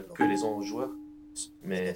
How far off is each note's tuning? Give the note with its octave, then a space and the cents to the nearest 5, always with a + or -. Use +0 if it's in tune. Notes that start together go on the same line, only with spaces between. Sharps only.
D4 +35